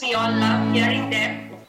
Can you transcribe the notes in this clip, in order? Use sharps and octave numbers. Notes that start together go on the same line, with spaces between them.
A2 E3 A3 C#4 E4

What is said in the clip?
We all love hearing them.